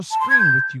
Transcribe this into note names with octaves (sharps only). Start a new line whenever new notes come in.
A5
C6
G#6
G6